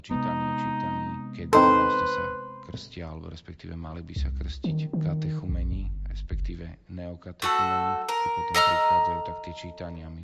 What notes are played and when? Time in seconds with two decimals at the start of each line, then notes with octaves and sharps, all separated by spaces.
0.11 C3 G#3 B3 D#4
1.53 C4 D#4 A4 B4 C5
4.16 C2
4.64 D#3
4.93 D#3
5.49 A#1
5.72 G1
6.32 F#1
7.42 A3 F#4 A4
8.09 A#4
8.55 A4 D#5 A#5 F6